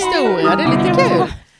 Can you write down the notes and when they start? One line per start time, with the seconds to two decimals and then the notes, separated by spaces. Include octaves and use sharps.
0.01 F#5 B5 C6
0.25 A#4 B4
0.42 E3 G3 A#5 D#6 F6
0.64 C2 B2 D3 E4 D6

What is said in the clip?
historia, det är lite Ja, kul.